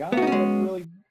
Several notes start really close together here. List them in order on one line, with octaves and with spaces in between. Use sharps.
B3 F#4 D#4 C#4 G#3